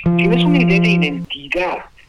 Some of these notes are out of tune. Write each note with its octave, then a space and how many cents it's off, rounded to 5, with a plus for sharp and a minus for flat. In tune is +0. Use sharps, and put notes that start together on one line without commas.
F3 -20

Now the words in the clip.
sino es una idea de identidad